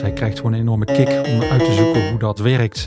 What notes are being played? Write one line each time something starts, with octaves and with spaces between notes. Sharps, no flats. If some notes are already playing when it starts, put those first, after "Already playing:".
Already playing: C#3
C#3
C#3
D3
D#3
E3
E3
D#3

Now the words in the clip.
Hij krijgt gewoon een enorme kick om uit te zoeken hoe dat werkt.